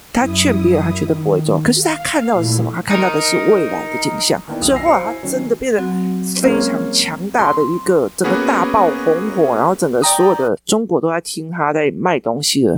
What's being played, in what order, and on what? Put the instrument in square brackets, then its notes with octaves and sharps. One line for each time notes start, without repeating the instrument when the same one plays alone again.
[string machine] F#2 E4 D#6
D#3
F5
A#2 A3 E4
[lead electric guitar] D#4 A#4
[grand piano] D#3 A#3 B3 E4 D5 G5
B1 F4 D#6 F7
G#5 E6 A#6 C7
F#4 C5 C#5 F5 C#7
E4 G#5
D#3 F#3 C#4
[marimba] F#3 C4 F#4
[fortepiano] G#3 A#3 C#4 [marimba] C4
[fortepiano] C6
[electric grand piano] A#3 B3 C#4 F#4 G#4 B4
D5 G5 A#5 D#6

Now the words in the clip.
他劝别人，他绝对不会做。可是他看到的是什么？他看到的是未来的景象。所以后来他真的变得非常强大的一个整个大爆红火，然后整个所有的中国都在听他在卖东西的。